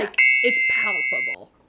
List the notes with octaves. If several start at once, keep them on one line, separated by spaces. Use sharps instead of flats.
C7 C#7 E7 F7